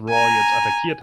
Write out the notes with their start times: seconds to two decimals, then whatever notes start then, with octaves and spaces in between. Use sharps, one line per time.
0.10 G#5 A#5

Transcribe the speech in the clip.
Raw jetzt attackiert